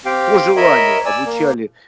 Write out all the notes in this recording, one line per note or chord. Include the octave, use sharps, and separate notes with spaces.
C4 G4 F5 G5
A#4 C#5 D#5 E5 B5
D5 G#5 E6
A#3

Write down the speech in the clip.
по желанию обучали